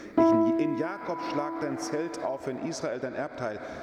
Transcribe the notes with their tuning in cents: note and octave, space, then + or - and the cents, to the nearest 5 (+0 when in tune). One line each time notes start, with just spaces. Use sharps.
E4 +0 E5 +0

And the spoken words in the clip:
Ich, in Jakob schlag dein Zelt auf, in Israel dein Erbteil.